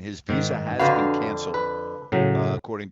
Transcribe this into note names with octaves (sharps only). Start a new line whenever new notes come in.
G#2 D#3
F2 D3 F#4 B4 F5
B4
A2 C#3 F#3